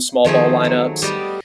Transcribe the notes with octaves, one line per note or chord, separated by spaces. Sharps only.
D#3 F3 A3 G#4
F#3
G3 B3 G4 D5 D#5